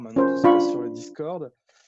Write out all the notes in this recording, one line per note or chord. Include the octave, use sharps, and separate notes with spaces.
C#4 F4 A#4 C5
D4 F4 B5 C#6